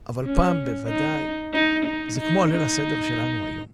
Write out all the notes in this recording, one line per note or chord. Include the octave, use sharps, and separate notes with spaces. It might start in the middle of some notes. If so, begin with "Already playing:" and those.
C#4
D#4
D#4
D#4
D#4
D#4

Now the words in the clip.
אבל פעם בוודאי, זה כמו הליל הסדר שלנו היום.